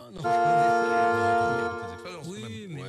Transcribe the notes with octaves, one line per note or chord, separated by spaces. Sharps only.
A#3 F4 A4 F6